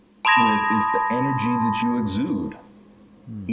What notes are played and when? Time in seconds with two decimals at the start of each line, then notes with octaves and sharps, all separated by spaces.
0.25 A5 B5 C6 D#6 G#6 A#6